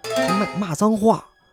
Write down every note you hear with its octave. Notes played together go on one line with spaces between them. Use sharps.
A4
E5
C4
A#4
G#4